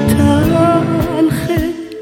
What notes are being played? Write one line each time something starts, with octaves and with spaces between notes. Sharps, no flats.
F#2 A2 A3
C#3
D2 C#3 A#3 C#4